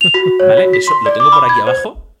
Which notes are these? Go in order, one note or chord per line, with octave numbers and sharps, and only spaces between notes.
F7
F#4
C#5
F#4
B6
C6
D5
D6
B5
G#6
C5